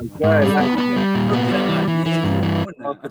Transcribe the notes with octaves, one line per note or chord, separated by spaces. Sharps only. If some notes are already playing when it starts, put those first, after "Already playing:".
G#2
G3
B3
B3
G3
A#2
B3
G3
E3
E3
E3
G2
E3